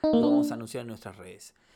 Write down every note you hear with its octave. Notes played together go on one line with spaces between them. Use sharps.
D#4
A#3
D4